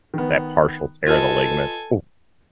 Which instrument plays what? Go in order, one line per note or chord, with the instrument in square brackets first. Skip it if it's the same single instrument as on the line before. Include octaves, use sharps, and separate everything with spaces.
[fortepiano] D#3 B3
[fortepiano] F4 B4 D#5 [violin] A4 G#5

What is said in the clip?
that partial tear of the ligament? Ooh,